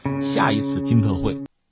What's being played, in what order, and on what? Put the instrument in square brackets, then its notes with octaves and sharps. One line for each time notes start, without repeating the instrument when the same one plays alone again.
[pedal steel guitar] C#3